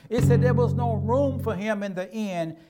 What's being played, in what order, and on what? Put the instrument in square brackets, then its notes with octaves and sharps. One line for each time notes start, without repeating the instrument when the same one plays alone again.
[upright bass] F#2 C#3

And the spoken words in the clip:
It said there was no room for him in the end.